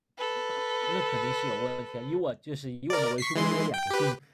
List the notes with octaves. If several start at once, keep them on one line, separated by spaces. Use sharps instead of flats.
A4 B4
A#4 D5
C#6 B6 C7
E3 G#3 C6
G5
G4 B4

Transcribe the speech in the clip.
那肯定是有问题啊！以我就是以我们为数不多的两性